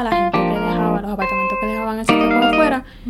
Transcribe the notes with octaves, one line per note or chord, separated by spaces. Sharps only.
F4
F3 A#3 D4 G4
A#4
C5
G3 A#3 D#4 D5
D#5
F5
F5
D#5